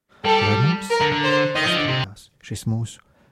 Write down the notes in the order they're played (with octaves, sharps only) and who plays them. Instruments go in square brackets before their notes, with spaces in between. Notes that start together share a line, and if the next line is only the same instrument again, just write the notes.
[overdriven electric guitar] G3 [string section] A4
[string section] A#4
[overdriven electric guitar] D3
D3
[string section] C5
[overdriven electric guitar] D#3 [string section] D#5
[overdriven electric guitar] F3
D3
C3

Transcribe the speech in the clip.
Lai mums izdodas šis mūsu